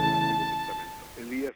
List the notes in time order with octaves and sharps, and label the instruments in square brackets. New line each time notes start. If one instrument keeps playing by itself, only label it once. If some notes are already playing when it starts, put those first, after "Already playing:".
Already playing: [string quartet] E2 C#3 E3 A3 A5